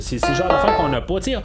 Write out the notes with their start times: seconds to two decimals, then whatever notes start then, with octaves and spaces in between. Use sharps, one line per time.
0.23 F4
0.50 C#4
0.68 A4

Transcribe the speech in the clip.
C'est, le genre d'affaires qu'on n'a pas.